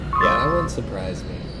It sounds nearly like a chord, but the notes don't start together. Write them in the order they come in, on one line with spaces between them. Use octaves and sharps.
C#6 D#6 C6 A6 E6